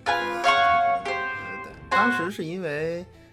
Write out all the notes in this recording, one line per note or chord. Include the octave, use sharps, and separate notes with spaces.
F4 B4 G#5
C#5 F5 F#5 C#6
G4 C5
F#4 C5 G#5